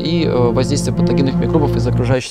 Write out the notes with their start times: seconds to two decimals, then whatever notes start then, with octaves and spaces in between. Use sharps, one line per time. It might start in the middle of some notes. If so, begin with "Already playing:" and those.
Already playing: A#1 A2 F3
0.95 F3
1.31 B1 A#2 F3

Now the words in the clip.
и э, воздействие патогенных микробов из окружающей